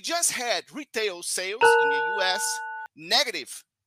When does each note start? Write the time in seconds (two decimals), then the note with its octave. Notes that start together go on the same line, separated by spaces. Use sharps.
1.61 A#4 A5 A#5 F#6 F7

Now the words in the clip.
just had retail sales in the US negative.